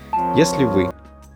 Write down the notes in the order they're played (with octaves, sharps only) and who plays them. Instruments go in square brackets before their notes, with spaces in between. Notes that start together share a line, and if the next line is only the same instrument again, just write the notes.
[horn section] F3 C4 F4 A#4 C#5 [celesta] A5